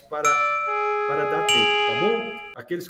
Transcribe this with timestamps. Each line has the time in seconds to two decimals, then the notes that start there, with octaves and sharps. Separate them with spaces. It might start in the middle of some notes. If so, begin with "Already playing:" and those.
0.25 D5 E6 D7
0.69 G#4
1.49 D7 F7 F#7